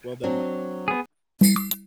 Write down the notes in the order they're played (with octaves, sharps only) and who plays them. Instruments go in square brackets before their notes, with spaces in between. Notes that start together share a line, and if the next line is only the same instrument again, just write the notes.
[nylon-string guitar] F#3 C4 D4
[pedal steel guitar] B3 G#4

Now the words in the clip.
Well done, mate.